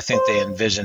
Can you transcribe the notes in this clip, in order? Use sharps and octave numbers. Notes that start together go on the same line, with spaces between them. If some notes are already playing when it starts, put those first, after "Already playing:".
C5